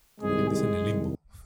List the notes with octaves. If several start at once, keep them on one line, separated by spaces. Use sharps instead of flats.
C2 C3 D#3 G#3 G#4
G#3 G#4
C2 C3 D#3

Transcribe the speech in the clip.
como quien dice, en el limbo.